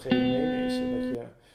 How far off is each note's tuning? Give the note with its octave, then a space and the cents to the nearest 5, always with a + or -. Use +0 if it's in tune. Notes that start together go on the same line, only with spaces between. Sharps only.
B3 +40